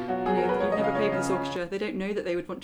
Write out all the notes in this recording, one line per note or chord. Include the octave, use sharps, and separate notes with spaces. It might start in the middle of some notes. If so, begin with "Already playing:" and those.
Already playing: B2 F4
F#3 F#4
F#3 G#4
A#4
F#3
B4
F3 C#5
D#5
C#3
F5
F3 C#5
C#3
C#3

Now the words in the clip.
you know, you've never played with this orchestra, they don't know that they would want